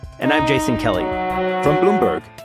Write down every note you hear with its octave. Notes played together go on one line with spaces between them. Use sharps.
D#4
F#3